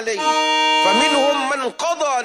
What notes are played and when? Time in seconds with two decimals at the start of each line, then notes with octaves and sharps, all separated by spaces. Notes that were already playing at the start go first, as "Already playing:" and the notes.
0.18 D#4 A#4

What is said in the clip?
alaihi faminhum man qada